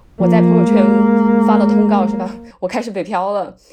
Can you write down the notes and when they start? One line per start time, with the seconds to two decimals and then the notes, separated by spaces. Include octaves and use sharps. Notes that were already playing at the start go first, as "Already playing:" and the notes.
0.20 F3 A#3
0.67 G#3